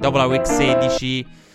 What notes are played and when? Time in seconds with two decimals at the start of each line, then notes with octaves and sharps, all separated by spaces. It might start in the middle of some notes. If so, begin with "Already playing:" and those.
Already playing: F2 E3
0.30 C4 E4
0.41 E4
0.49 A#3 D4
0.61 D4
0.68 C4 E4